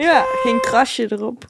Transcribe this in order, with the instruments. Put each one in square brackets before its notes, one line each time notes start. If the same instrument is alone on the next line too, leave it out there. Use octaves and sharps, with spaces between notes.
[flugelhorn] C5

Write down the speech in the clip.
Ja, geen krasje erop.